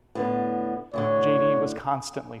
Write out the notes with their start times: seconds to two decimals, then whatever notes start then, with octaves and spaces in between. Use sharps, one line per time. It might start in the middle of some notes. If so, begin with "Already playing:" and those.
0.15 A2 D3 B3
0.93 D2 A2 D3 C#5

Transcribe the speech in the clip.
JD was constantly